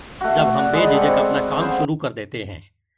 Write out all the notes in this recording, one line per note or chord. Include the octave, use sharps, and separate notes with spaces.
A3 F#4
D5 F#5
G#3 G#4 B4
C4 G#4 A4
B3 C#4 C5 F5